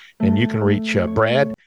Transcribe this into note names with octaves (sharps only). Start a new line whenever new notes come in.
A3
C#5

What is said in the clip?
And you can reach uh, Brad